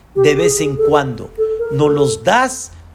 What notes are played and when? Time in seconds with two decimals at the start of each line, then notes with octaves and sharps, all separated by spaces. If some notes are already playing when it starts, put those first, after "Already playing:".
0.16 G4
0.37 G#4
0.57 G#4
0.78 A4
1.38 A4
1.59 A#4
1.79 A4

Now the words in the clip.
de vez en cuando, nos los das